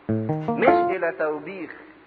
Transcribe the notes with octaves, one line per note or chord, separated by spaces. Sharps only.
A2
D#3
A#3
F4 A4